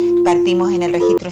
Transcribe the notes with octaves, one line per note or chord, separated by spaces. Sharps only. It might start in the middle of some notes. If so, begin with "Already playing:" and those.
Already playing: F4
F4 A4 C5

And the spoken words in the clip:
Partimos en el registro